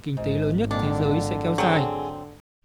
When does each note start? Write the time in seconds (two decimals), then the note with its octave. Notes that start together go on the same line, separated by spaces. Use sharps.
0.17 G#1 G#2
0.71 F2 A#2 D3 D#3 D4
1.58 F#3 C4 G#4